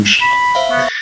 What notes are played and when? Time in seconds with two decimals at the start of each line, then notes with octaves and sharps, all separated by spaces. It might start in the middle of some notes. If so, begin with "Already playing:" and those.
0.21 B5
0.55 C5 E5 F5
0.71 B3 C#6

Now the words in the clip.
mhm. Strahlung,